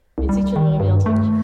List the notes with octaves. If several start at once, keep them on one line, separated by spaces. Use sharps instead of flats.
C2
G3
D#3
G2
A3